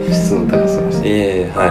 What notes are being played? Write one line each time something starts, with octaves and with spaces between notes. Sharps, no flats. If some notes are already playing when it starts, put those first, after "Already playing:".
F3
G#3
A#3
G#3
F#3
F3